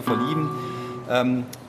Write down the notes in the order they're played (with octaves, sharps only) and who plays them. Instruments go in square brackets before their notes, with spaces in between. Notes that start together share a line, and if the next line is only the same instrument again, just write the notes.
[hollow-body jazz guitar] B2 [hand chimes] D6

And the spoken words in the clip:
verlieben. Ähm,